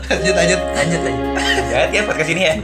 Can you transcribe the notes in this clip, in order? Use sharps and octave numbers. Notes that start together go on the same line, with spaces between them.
C#4 F4 G#4 D#5
D#5